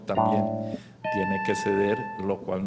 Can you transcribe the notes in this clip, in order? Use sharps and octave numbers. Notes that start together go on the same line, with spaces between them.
A2 D4 A#5
D#5 A5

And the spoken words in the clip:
también tiene que ceder, lo cual